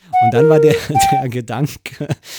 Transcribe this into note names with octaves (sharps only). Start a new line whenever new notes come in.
F#5
A#4
G5